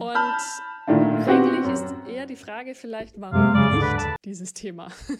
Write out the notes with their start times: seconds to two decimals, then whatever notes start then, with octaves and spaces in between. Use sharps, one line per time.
0.15 A5 B5 F6 G6
0.88 A#2 D#3 A3 D4 E4
1.27 B3 C4 F#4 G4 F#5
1.64 F#2
3.32 F#2 C3 G#3 F5
3.55 C#3 D5
3.71 D#2 G#2 D3
3.82 B4
3.98 A5